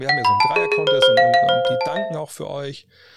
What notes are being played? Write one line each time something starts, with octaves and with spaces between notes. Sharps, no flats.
F#5
B5
A5
G#4
G#4
C5
C5
F5
F5
C5
C5
A5
E5